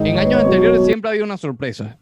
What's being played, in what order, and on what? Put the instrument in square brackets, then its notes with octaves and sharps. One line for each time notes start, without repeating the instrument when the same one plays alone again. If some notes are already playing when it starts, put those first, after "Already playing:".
Already playing: [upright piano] G#2 D#3 G#3 D#4
C#5
B4
C#5
B2 F#3 C#5
C#5